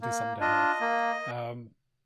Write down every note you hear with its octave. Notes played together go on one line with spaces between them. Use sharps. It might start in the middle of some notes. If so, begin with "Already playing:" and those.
A#3
D4 F4 D#5
A#3